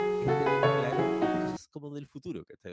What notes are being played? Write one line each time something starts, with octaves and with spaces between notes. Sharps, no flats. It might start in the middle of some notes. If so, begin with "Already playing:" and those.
Already playing: F#3 G#4
C#3 F#4 A4
G#4 B4
C#3 A4 C#5
F#4
F#3 E4 G#4
D#4 F#4
F#3